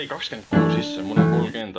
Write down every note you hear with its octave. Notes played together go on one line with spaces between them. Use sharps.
F#2 E3 A3 D4
F#2 E3 A3